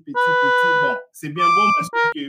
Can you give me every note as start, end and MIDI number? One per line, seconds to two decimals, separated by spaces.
0.16 0.97 71
1.38 1.80 86
1.94 2.08 70